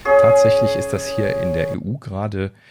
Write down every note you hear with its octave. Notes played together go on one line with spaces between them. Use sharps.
C#4 G#4